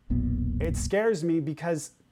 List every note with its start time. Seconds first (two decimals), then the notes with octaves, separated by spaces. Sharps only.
0.10 E1 B1 A#2 B3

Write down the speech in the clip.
it scares me because